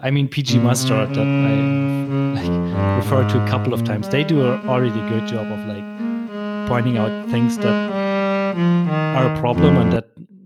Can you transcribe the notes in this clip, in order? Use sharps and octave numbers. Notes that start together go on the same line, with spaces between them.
A#2
C3
C#3
C#3
F2
G2
G#2
A#2
G3
G#3
G#3
A#3
G#3
G#3
A#3
G#3
G3
F3
D#3
F2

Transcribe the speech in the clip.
I mean pgMustard that i like refer to a couple of times. They do a already good job of like pointing out things that are a problem and that